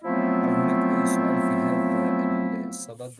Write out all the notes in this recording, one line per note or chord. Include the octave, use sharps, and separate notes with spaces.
F3 F#3 A3 B3 C4 E4